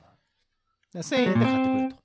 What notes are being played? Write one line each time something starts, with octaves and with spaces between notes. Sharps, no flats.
B3
F#3
A#2
C4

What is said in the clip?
だか ら1000円で買ってくれと。